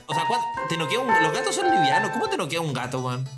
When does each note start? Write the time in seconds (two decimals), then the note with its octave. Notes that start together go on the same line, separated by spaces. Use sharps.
0.12 A#5
0.57 C5
1.09 A4
1.62 G5
1.92 A5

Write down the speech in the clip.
O sea, ¿cuán- te noquea un, los gatos son livianos. ¿Cómo te noquea un gato, weón?